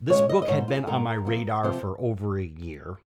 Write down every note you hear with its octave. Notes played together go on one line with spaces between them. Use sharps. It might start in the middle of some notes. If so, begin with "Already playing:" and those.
A#2 G#3 C#4 C#5
D#5
D#5
G#2 D#3 G3 C#5
C5
F4
G#4
G#2 D#3 G3 A#4
C3 F3 C4
C3 F3 C4 C5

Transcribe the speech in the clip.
this book had been on my radar for over a year